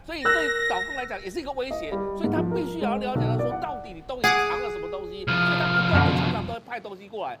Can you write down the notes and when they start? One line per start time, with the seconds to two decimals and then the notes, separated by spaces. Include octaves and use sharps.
0.25 A#4 E6 F#6 A#6
1.71 D#5
1.92 G3
2.24 G#2
2.37 F3
2.51 A#4
2.81 G#3
3.15 B1
3.39 D5
3.52 F#5
4.24 G#4 F#5 D6 D#6
5.27 C2 F3 F6
5.93 F#2 B2 D3